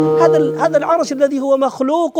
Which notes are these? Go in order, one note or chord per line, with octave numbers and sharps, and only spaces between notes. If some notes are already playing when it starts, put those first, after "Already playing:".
Already playing: D#3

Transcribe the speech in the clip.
هذا هذا العرش الذي هو مخلوق